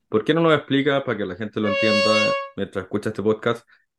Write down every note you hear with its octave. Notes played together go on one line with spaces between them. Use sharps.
C#5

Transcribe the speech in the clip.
¿Por qué no nos explica, para que la gente lo entienda mientras escucha este podcast,